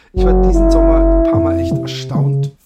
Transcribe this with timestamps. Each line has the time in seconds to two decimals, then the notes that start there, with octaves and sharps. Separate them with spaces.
0.17 F#1 F#3
0.52 E4
1.34 F2
1.71 C3
2.15 C#3